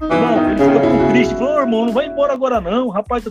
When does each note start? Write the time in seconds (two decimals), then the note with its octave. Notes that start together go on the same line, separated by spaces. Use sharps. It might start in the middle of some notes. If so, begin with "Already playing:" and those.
Already playing: D#4
0.10 E3 E4
0.35 D#3 D#4
0.59 C#3 C#4
0.68 D#3
0.75 C#3
0.83 E4
0.99 F#4